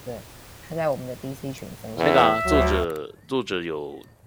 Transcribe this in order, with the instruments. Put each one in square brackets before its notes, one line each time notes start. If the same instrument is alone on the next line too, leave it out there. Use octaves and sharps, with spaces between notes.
[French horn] E2 [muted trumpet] E5
[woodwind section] D2 [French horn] F#3